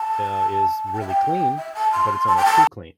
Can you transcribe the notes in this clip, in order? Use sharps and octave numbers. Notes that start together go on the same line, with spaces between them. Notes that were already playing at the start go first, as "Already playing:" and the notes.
Already playing: A5
A5
G5
E5
G5
E5
A5
C6
A5
G5
A5